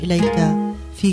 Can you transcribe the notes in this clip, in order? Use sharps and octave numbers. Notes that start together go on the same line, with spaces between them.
G#3 F4 A#4